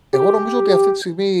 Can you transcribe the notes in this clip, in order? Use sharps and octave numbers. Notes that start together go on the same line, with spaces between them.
G4